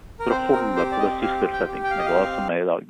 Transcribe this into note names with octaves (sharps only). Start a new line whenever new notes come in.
A#4
C4 C5
A#4
G4 C5
D5
D#5
G4 F5
G5
G4
G5
F5
D#5
F5
C4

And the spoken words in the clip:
for å holde på det sysselsettingsnivået som er i dag.